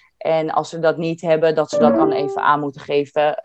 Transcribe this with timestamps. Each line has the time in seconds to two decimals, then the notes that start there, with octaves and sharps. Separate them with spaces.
1.73 D5
1.80 A#3
1.87 C#5
1.94 E4
2.01 G4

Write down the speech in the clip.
En als ze dat niet hebben, dat ze dat dan even aan moeten geven.